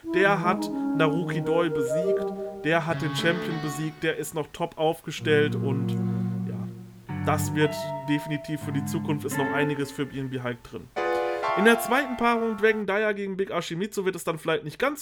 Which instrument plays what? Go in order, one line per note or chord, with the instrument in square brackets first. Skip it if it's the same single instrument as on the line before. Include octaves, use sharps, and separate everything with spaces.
[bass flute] E4
E3
G#3
D#4
C#4
D#3
A#4
A#4
D#5
G4
G3
[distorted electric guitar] C#3
D3 A3
F#4 F#5
[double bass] A#2 F#3
[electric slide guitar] G2 D3 F#3
E5 A#5
G#2 D3
C4 C#4 A4
[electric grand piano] F4 G#4 B4 D5 F#5
E5 F5 G5 A5 C6 C#6